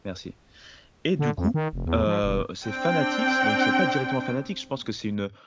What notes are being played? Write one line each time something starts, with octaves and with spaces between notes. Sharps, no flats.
D3
F2
D#3
F1
E2
F3
E1
C4 D4 G5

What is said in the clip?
Merci. Et du coup, euh, c'est Fanatics, donc c'est pas directement Fanatics, je pense que c'est une,